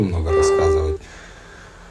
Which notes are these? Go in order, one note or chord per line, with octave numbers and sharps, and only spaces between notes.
G4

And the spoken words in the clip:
много рассказывать.